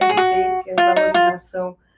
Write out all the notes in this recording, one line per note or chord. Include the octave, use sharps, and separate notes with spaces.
F#4
G#4
F#4
F4
D#4
F4